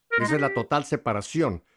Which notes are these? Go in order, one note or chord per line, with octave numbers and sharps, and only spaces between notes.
A#4
G#3
D#4
G4